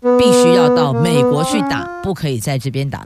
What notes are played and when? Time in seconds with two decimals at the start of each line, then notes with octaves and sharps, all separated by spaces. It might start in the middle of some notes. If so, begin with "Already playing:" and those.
0.04 B3
0.92 A#3
1.13 B3
1.35 C4
1.50 D4
1.57 C#4
1.78 F4